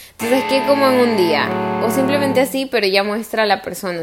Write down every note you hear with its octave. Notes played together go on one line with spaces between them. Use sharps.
A2 D4 E4 G#4
F#3